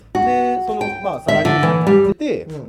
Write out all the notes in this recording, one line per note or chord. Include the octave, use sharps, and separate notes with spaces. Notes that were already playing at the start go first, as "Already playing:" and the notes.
F#4
G5
E5
D3
E3
G3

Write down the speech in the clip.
でそのまあサラリーマンやってて、うん。